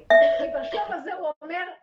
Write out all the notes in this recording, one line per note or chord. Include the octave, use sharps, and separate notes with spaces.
E5